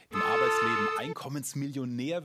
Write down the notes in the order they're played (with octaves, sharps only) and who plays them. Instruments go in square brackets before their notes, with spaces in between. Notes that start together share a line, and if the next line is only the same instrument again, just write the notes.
[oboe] F4 [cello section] A4 [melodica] D#6 E6